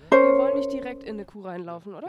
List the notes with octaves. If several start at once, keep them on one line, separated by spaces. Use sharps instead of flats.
C#4 A#4 C5 C#5